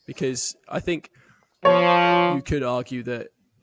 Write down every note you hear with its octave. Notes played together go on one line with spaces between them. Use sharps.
F3 C#5